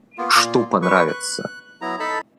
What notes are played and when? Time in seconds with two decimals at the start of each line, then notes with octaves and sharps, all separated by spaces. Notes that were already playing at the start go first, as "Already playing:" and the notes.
0.18 A#3 B3 F4
0.35 A#2 A#3 F4
0.82 B4 C#6
1.08 F#6
1.81 F#3 B3 E4 A#5
2.00 D#4 A4 A5 B5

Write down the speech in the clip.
что понравится